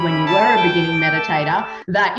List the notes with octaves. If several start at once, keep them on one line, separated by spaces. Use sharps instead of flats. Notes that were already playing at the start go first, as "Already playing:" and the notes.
Already playing: C#4 E4 G4 B5
A5
G5
A3 D4 G4
A5
A5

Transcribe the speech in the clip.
when you were a beginning meditator, that,